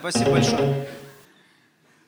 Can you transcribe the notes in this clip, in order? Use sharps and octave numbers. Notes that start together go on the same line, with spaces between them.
A#2
C#3
A#2
A#3
C#3